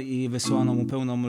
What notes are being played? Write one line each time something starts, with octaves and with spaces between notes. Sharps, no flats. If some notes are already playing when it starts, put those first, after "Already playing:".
B2 A3 C#4 E4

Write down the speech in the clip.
i wysłano mu pełną